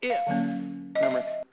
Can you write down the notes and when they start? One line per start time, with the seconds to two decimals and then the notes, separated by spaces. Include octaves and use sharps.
0.10 F5
0.27 D3 F#3 A#3 C#4
0.95 D#5
1.03 E5
1.11 D#5